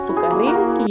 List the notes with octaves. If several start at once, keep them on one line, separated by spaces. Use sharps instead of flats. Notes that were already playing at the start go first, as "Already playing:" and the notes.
Already playing: C#4 F#4
E4
G#4
A#3
F#4 A#4
A#3